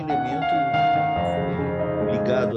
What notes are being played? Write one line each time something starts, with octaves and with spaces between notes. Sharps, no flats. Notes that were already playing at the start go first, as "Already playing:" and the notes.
Already playing: D#3
C#4 F#5
C#4
F5
C#4
D#3 F5
D#3
F2
C#3
C#3
D#4
G#3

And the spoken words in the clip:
elemento bem ligado